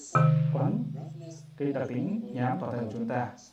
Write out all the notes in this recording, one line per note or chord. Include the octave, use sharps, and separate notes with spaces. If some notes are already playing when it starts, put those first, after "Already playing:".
C3 D#3